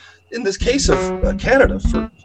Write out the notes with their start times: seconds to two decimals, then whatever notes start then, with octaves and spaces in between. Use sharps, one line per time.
0.61 F3
0.85 F3
0.92 F#3
1.23 G3
1.44 G#3
1.64 G3
1.85 A#3
1.94 A3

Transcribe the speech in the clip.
in this case of uh, canada for